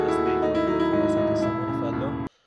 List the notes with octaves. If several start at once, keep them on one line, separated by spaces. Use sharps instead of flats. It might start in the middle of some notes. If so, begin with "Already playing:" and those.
Already playing: D#2 D#3 A3 F#4 G#4 A4
E4
D#2
F#4
A3 D#4
E4
F#3 D#4
E4
G#2 D#4
A1 D#4
E1 E4
C#3
D#2